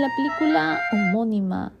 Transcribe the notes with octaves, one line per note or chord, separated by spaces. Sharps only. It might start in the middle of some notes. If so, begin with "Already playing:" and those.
Already playing: A#5
E5
F5
G5
F5
F5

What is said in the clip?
la película homónima